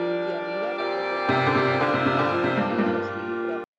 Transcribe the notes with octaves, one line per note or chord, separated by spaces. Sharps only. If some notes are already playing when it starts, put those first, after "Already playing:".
Already playing: F3 G3 D4 A#4 D5
A#2 G3 C4 G4 D5
C3
D3
C3
D3 G3 A#3 D4 F4 C5
C3
C3
D3
F3
C3
G2
A#2
G2
A#2 G3 D4 F4